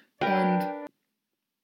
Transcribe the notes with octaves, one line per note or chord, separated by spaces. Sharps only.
D4 A#4 B4 D5 G5